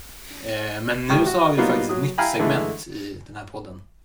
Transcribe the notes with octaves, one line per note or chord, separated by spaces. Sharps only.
A2 G3 G5 C#6 F6
F#4
F#3 G3 A#3 B3 D#4 F4
F#3 D#6
E4 F5 G5 G#5 A#5 B5
D3 E3 G#3 A3 E4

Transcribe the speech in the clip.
eh, men nu så har vi faktiskt ett nytt segment i den här podden.